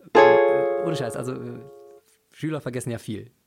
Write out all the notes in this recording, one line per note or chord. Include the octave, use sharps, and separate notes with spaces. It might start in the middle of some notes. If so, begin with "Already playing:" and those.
F4 G#4 A4 C#5